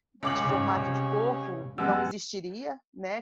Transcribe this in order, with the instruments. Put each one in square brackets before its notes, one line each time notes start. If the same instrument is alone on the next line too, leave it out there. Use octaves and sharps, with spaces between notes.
[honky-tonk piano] C#2 D6 F#7 [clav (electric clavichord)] C#3 [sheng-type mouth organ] C#4 C#5
[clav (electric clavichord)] G#2 C#3
C3 G3
[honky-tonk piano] F#2 E6 [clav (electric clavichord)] G3 G#3 B3 [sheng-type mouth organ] F#5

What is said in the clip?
de formato de corpo não existiria, né?